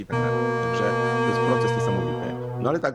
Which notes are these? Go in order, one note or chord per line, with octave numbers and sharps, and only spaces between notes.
B2 A#3